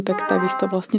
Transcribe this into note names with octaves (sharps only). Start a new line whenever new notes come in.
G#4
D#4
G4
C4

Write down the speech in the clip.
tak takisto vlastne